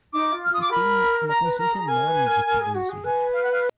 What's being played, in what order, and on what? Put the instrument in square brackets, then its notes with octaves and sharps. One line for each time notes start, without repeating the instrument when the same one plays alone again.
[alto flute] D#4 [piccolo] D6
[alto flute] F4
[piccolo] F6
[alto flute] F4 [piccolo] D#6
[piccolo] D6
[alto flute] A#4 [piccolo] B5
[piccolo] A#5
[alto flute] B4
[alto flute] A#4 [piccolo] A#5
[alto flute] G#4
[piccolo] A#5
[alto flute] A#4 [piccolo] G#5
[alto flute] B4
A#4
A#4
G#4
F#4
G#4
[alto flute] B4 [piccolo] G#5
[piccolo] F5
F#5
F5